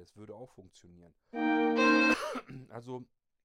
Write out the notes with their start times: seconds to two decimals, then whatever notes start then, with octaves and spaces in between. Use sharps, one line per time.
1.35 A#3 D#4 G5
1.77 C#4 D#4 C5